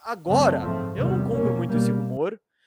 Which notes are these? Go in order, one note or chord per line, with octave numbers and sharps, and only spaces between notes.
F#2 C#3 F#3 A3 C4
G#2 F3 A3 C4
E2 C3 D#3 G3
B2 F#3 A#3 C#4
B2 G3 A#3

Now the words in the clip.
Agora, eu não compro muito esse rumor.